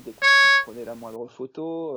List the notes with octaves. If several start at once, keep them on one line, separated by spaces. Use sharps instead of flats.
C#5